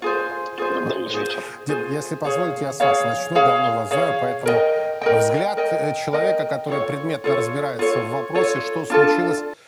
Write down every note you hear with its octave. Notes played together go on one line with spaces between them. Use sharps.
F4 G#4 C5
F4 G#4 C5
F4 G#4 C5
F4 G#4 C5
G#4 C#5 F5
G#4 C#5 F5
G#4 C#5 F5
G#4 C#5 F5
A#4 D#5 G5
A#4 D#5 G5
A#4 D#5 G5
A#4 D#5 G5
F4 A4 C#5
F4 A4 C#5
F4 A4 C#5
F4 A4 C#5
D4 F4 A4